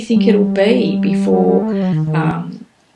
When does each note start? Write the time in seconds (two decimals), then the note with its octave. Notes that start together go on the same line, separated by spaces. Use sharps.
0.16 G3
1.33 G3
1.48 G3
1.63 A3
1.72 G3
1.82 F#3
1.93 D#3
2.07 D#3